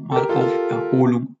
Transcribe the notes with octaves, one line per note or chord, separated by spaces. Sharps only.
A4
G4 A#4
F4 A4
F4